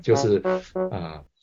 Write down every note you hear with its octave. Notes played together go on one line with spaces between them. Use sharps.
C#3
F#3
F#3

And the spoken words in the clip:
就是呃